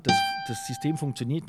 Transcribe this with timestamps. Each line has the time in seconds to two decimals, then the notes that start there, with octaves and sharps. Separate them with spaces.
0.09 G5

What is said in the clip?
das, das System funktioniert